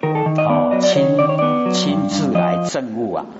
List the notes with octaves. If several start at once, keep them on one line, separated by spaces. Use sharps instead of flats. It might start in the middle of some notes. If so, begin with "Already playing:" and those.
D#3 A#4
A4
D#3
D#5
B3 D5
F#3 D#5
D5
D#3 C#5
D#3 D5
C#5
B3 D5
F#3
G2
G2
F3 D#5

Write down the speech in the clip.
哦，亲。亲自来证悟啊，